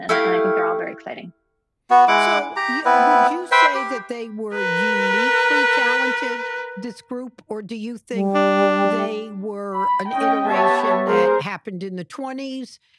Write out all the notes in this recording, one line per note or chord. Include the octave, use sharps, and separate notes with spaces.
A3 E4 G4 F5
B3 F#4
G#3 E4 F#5 D6
G4 A#5
B3 C4 E4 B4
B4 C5 E5 G5
G4
A#4 B4
G3
D4
B5
C#4 D#5 G5
B3 G4 C#5 E5 A5
G#3 G#4 A#4 C5